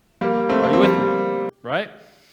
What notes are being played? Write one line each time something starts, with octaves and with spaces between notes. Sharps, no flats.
G3 A#3
A3 C4
A#3
C4
G3 A#3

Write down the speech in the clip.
Are you with me? Right?